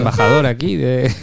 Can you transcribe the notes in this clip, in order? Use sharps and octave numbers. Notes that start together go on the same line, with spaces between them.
A#4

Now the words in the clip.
embajador aquí de.